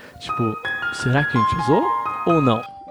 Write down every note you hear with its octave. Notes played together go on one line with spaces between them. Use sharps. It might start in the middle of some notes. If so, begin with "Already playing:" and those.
D#6
G#6
F6
F6
G#6
C6
G#5
A#5
C6
D#6
D#6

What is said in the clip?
Tipo, será que a gente usou ou não?